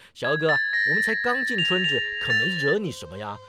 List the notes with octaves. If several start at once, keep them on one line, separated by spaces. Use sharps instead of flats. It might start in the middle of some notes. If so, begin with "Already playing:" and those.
G#6
A6
A#6
F7
F7
A6